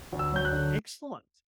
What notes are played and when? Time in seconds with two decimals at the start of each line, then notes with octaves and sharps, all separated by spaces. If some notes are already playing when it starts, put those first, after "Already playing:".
0.12 D2
0.19 E6
0.33 F#3 G6
0.45 F#6
0.52 D3